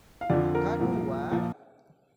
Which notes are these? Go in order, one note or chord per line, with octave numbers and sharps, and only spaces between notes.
F5
F2 D3 F3 D5
A#4
C2 A#2 F3
A#2 F3